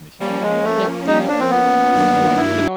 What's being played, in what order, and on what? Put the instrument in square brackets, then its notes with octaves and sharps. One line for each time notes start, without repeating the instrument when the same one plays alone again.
[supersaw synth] F3 A#3 C#4 [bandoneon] G3
[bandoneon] G#3
A3
D#4
D4
C4
B3
[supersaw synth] G2 D#3 F#3 A#3 D4
[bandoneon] E4